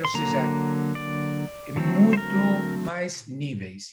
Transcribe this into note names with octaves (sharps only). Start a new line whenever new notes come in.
C6
D3 F#3 A#3 A#5
D5
D3 F#3 A3 C4
C5
A#4